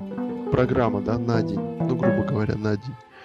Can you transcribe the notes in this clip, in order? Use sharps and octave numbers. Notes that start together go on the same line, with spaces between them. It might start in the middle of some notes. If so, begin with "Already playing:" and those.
Already playing: G3
B4
B3
A#4
B3
G#4
G3
B3
B3
E3 B4
A#3
E3
G3 C#5